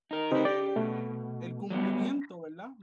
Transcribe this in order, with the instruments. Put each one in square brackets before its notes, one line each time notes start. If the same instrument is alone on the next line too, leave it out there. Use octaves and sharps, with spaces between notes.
[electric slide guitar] D#4 A#4
[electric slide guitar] C#3 B4 [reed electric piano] C4 D#4 G4
[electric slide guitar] G4 [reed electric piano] D5
[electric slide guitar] B2 [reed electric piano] A3
[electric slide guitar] F#3 G3 B3